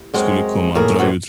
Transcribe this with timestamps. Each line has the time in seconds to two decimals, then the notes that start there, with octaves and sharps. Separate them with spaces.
0.14 F#2 G#3 C4 C#4
0.75 D#2 A2 G#4 A#4
0.99 F#2 A2 C3 E3 F#3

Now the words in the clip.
skulle komma att dra ut